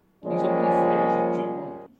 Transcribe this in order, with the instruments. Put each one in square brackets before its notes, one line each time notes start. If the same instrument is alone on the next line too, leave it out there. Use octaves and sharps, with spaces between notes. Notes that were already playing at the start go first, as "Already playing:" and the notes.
[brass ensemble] F3 G3 G#3 A#3 C#4